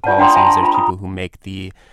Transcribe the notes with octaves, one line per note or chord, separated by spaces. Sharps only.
F4 D5 F#5 A5
D4 F#5 G5 A#5 C6 D#6
E5 G#5 A5 B5 C6
A5
F4 E5 A#5 B5
D#6